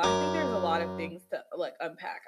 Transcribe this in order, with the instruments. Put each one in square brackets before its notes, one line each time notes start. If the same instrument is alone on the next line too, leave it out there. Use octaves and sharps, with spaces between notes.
[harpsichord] F#2 A#4 D6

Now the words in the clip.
I think there's a lot of things to like unpack.